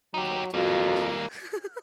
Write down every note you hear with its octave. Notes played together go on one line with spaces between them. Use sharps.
F#3 D#4 G4
F2 G3 A#3 F#4